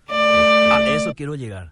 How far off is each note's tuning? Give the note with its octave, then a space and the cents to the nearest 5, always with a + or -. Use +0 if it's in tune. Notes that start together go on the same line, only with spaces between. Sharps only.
A3 +0 D5 +20